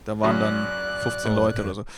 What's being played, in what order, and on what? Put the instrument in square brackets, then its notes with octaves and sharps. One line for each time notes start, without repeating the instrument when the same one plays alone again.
[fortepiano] F#2 C#3 F#3 [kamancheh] D5 F#6